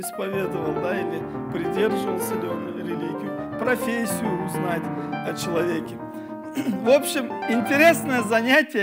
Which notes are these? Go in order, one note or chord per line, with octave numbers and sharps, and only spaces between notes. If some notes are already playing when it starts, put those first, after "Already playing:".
F5
D#5
D5
D#2 C5
A4
D3
G4
D#2 F4
A#2 A4
G4
G3 F4
G4
A#2
D2
C3
D2
F4 G4
C4 A4
C4 G4
A2 A4
A2 A#4
A4
A2
G2 C5
F3
G2
D3 A4
A#4
G3
C5
D3 D5
D2 D#5
D2 D5
A#4
D2 C5
A#4
C4 C5
C4
D5
F2
D#3 A5
D#3
D#3
F2
D3
A3
D3 G5
A3
D#2 D5
A#2 D#5
A#3
A#2
D#4
D#4
D#4
D#4
C3
C4
D4 F5
F4
D4
G3 A5
D4 G5
F5
A2
G5
A1
D#3
D#3
A1 C6
A#5